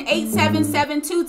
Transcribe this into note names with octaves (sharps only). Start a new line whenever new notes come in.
A3
G#2
D4